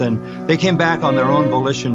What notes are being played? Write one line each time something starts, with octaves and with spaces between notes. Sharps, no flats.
E4
D#4 C5